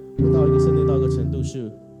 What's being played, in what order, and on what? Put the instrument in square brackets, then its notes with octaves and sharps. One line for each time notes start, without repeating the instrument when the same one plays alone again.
[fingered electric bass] E2 C#3 [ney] G4